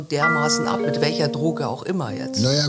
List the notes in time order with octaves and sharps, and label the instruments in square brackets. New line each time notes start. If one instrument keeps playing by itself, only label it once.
[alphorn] A#3 [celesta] D6 F6 B6
[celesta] G#4 D5
[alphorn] C4